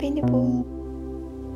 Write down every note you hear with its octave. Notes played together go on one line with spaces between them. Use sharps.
B2